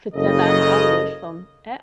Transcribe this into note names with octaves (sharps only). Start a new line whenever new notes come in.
F#1 C#3 A4 D#5